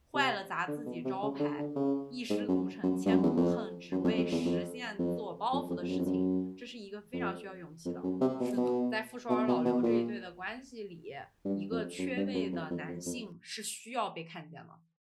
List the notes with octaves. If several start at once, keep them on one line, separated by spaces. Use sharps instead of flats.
C3
D3
B2
C3
C#3
D3
D3
C#3
G#2
F#2
F#2
G2
F#2
E2
F2
F#2
F2
F2
E2
F2
F2
F2
F2
F2
F#2
F2
F#2
F2
F2
F#2
C3
B2
B2
B2
B2
B2
A#2
G2
F2
F#2
G2
F#2
F2
F2
F2
F2